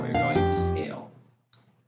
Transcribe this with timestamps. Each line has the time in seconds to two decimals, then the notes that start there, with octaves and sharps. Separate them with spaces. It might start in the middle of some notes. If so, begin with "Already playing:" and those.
Already playing: B2
0.14 D4 F5
0.35 F2 G4
0.56 F2